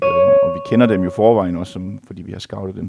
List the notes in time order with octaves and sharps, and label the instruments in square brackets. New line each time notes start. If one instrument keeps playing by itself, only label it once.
[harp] C#5 D#7